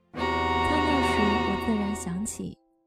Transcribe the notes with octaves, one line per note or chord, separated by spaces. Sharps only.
E2 C3 F#4 A#5